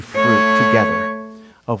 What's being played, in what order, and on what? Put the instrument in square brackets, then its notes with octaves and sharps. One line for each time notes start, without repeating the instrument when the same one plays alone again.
[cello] A3 C#5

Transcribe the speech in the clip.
fruit together of